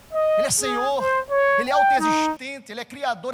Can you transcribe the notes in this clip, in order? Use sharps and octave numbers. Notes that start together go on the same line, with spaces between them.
D#5
G#4
C5
C#5
G5
D#4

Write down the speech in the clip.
Ele é Senhor. Ele é autoexistente, Ele é Criador.